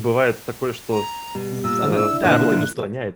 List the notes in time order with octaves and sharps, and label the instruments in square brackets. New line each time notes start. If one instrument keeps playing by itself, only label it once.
[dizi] A#5
[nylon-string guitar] B2 [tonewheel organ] G3
[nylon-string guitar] A#2 [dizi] E6
[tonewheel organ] D4 E4 [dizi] E6
[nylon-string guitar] A#2 D3 [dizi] F#6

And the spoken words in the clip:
бывает такое, что она, э, да, вот именно что.